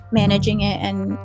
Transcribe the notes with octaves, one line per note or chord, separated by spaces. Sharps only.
B1 G#2 D3 F#3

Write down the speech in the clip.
managing it and